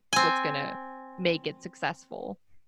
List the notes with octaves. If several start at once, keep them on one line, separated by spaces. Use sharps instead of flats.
C4 G#5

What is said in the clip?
what's going to make it successful.